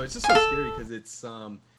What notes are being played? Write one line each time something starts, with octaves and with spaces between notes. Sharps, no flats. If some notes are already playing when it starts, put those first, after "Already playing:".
G#5
F5
A4